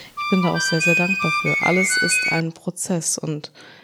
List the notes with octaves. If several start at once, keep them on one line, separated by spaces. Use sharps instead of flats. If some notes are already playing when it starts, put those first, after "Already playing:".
D6
B5
G6
D#7
D#7
D6
C#7
C7
C#7
F#6
D#7
C#7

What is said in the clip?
ich bin da auch sehr, sehr dankbar für. Alles ist ein Prozess und